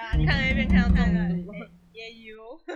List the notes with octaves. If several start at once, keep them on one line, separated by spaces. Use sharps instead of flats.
D#3
F3
G3
F#3
F3